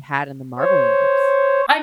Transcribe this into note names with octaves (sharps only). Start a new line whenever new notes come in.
C5 C#5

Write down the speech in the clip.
had in the Marvel universe? I